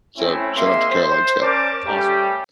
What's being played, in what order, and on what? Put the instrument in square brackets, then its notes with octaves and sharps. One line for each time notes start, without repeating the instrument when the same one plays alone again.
[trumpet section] A3 C4 C#4 E4
G#3 A#3 C4 D#4 E5 C6
C5
C#4 A#4 D5 A5 D6
G3 A3 C#4 G4